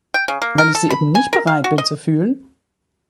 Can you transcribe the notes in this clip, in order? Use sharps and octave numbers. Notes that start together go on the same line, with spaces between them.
G5
C#3
A#3
A#4
A4
B5
G#5
A#4
F5
F#4
D#5